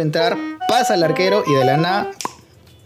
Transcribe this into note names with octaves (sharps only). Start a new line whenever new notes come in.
A#4
D#4
F#5
C4
B4
C6
F#5
F4
G4